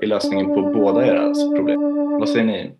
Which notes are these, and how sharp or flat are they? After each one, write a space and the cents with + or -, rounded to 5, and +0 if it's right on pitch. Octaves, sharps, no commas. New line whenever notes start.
D4 -15